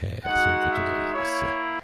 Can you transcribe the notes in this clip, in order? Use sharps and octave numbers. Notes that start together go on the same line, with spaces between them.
G#3 D#4 F#4 F#5
E5
A#3 E4 C#5